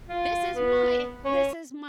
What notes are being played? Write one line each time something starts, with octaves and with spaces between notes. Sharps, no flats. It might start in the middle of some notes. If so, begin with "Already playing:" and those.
F4
B3
C#4